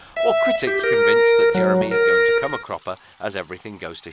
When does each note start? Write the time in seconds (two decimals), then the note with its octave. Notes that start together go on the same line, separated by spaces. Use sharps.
0.17 E5
0.67 G4
0.84 A#4
1.55 F#3
1.91 A#4